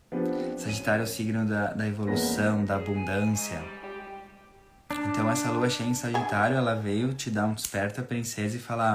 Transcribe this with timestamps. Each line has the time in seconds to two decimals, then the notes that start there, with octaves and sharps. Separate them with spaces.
0.12 F3 B3 C4 D4 G4
0.66 C#4 D#7
2.07 E2 G#3 A#3 B3 C#4 A#6
2.75 G#4
2.96 G#5
3.35 G#2
3.60 G3
3.84 G4
4.91 D4
6.14 D3 G#4